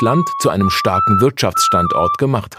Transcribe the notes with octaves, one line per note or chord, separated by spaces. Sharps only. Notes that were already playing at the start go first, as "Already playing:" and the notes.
Already playing: C#6
D6
E6
E6
D6